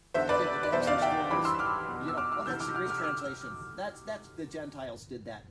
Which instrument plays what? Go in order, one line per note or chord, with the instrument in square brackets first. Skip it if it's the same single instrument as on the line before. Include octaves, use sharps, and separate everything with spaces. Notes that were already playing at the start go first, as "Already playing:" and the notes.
[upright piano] E2 D3 C5 E5
B4 D5
D5
E2 B2 C5 E5
D5 F5
E5 G5
G2 E3 B5 D6
C6 E6
D6 F6
E2 B2
E6
D6 F6
D6 F6
D2 C3 E3 E6 G6
D6 F6
D6 F6
D6 F6
E6
D6 F6